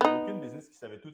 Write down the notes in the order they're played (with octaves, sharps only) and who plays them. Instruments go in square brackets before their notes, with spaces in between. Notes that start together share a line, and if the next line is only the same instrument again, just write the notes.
[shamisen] B3 D#4